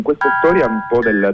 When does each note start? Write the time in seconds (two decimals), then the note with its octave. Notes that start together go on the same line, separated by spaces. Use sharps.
0.21 G5 B5 F6 G6 G#6
1.02 G#6 A6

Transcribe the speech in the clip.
questa storia un po' del-